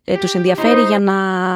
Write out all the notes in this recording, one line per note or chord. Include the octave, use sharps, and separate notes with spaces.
G4
D#4 E4 C5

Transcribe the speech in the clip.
τους ενδιαφέρει για να